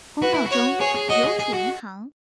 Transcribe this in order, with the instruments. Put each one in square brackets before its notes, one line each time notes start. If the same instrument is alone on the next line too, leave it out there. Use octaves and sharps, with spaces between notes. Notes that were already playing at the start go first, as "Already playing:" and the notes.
[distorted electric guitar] F#4 [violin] B4
[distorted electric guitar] E4
F#4
[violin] C#5
[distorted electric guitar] G#4 [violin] C#5
[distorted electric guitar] G#4
[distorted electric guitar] F#4 [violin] D#5
[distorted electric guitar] G#4
G#4
F#4